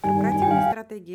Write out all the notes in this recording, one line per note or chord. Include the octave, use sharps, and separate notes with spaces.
G2 D#3 G3 G#5
G2 D#3 G3 G#5
G5
F5